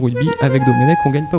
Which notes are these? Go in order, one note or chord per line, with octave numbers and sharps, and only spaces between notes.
B4
A#4
A#4
C5
G#5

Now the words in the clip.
rugby avec Domenech on gagne pas